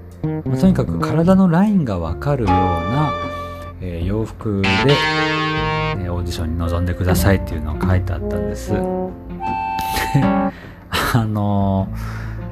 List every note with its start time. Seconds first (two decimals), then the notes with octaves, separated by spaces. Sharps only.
0.24 D#3
0.46 C3
0.64 B1
0.88 E2
1.00 D#3
1.23 E1
2.47 C#4 G#4 D5 G#5 D6
4.65 A2
4.90 D#3
7.09 E2 F#3
7.83 F#2
8.20 G#3
8.68 F#3
9.41 G5 A5
10.22 G3 C#4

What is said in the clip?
まあ、とにかく体のラインが分かるような、えー、洋服で、えー、オーディションに臨んでくださいっていうのを書いてあったんです。あのー